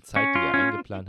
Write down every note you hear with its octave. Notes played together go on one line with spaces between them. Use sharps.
C#4
F4
C#4